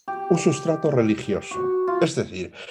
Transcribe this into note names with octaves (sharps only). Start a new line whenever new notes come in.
G4
F#4
F4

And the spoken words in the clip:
un sustrato religioso. Es decir,